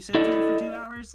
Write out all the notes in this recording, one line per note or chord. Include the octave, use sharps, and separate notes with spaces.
E4 A4 D5 D#5